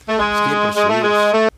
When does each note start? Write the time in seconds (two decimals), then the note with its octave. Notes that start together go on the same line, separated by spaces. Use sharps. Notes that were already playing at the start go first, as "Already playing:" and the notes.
0.09 A3
0.18 G#3
0.75 G#3
0.89 A3
1.01 G#3
1.33 A3